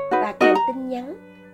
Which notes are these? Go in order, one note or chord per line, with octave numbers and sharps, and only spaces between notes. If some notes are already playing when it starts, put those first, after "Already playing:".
Already playing: C#5
D#4 F#4 B4
D#4 F#4 A#4 D#5
A#5